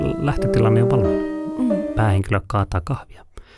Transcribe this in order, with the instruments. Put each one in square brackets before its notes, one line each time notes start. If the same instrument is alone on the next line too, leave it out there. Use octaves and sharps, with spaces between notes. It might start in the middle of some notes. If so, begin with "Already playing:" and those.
Already playing: [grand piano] E4 E5
[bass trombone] G3
[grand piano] D#4 D#5
D4 D5